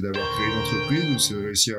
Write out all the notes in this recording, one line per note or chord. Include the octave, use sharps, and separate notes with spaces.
D#2 A#2 D3 A#4 C5 C#5 G5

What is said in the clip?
d'avoir créé une entreprise ou c'est de réussir